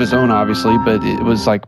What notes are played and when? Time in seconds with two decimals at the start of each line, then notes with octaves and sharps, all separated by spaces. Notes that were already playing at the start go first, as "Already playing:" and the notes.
Already playing: F2 G6
0.11 F2 G6
0.30 F2 E6
0.49 F2 D6
0.67 D2 A#5
0.87 G3
1.06 E1
1.25 G3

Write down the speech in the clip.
his own, obviously, but it was like